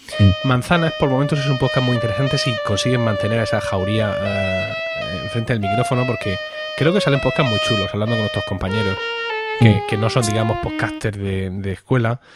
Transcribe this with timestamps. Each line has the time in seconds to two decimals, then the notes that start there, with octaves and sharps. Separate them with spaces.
0.13 D#5
0.73 D#5
1.03 D5
1.34 D#5
1.64 D#5
1.95 D5
2.26 D#5
2.57 D5
3.79 D5
4.25 E5
4.71 E5
5.01 D#5
5.63 F5
5.94 E5
6.24 D#5
6.55 D#5
6.85 C#5
7.15 E5
7.46 D#5
8.07 D#5
8.69 A#4
8.99 A#4
9.29 A4
9.61 G#4
9.91 G4
10.22 F4
10.66 D#4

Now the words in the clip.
Mm. Manzanas, por momentos, es un podcast muy interesante si consiguen mantener a esa jauría eh, enfrente del micrófono, porque creo que salen podcasts muy chulos, hablando con nuestros compañeros. Que, Mm. que no son, digamos, podcasters de, de escuela,